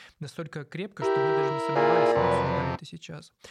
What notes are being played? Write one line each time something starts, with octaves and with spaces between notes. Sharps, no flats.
E4 G4 A#4
A#2 A#3 E4 F4 G#4 D5
F2 C3 F#3 B4